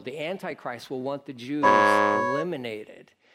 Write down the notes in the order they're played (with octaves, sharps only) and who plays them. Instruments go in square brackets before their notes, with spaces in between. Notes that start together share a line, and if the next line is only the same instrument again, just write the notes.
[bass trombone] G#2 [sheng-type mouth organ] C#5 [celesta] B5 G#6